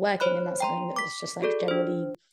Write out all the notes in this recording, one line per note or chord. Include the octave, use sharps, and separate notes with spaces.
C5 C#5 B5 F#6
G5 A#5 C6
D6 B6
F#4 G#4 A4 D5
D4 C5